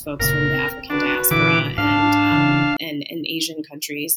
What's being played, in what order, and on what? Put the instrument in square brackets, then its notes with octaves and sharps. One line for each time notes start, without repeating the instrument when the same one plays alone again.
[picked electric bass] F#1 A#2 C#3 [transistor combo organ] A#4
[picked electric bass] C4
[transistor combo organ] D4 [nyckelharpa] F#4 B4
[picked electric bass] A#2 D3 [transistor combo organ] E3 D6
[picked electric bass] G#2 [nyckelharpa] D4 A5 [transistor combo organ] F5
[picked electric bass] C#3 E3